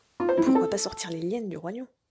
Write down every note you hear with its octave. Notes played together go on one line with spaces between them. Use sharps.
F4
C5
E4
C4
A4